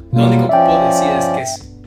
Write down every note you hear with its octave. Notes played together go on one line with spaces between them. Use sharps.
B2 F#3 G3 A#3 F4
F3 C#4 D5 E5 G5